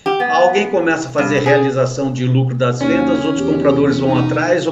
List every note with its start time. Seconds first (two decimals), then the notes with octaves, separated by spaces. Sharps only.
0.06 G4
0.20 B3
1.18 G2
1.46 G#4
2.81 D#2 C#4 G#5
3.37 E2 G4
4.06 D#4